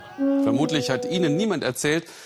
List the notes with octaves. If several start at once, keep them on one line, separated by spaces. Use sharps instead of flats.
C#4
B3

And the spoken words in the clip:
Vermutlich hat Ihnen niemand erzählt,